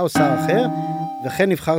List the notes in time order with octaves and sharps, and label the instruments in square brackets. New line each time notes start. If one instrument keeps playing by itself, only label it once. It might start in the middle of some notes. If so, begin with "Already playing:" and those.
[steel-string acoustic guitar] D#3 E3 [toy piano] C#4 [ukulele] D#4 [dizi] G5